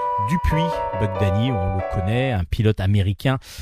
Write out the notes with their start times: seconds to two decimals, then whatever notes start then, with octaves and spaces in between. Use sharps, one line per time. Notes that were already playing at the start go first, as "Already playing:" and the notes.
Already playing: B4 D5 B5
0.50 B4 D5 A#5
0.72 C#5 E5
0.93 C#5 E5
1.15 B4 D5 G5
1.47 B4 D5
1.79 C#5 E5 F#5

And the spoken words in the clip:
Dupuis. Buck Danny, on le connaît, un pilote américain